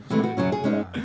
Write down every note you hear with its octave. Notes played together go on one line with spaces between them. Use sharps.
C3 E3 G#3 A3
F#4
F#2 A2 C#3 F#3 C#4
G#4
G#3 C#4 D#4